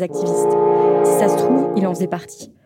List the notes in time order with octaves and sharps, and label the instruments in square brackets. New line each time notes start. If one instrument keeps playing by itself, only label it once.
[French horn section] A#2 D3 F3 G#4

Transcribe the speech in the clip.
activistes. Si ça se trouve, il en faisait partie.